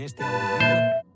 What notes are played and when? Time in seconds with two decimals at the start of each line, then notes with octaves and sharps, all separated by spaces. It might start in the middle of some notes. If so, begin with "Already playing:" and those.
0.20 G2 B4 A5
0.60 A#2 C5 E5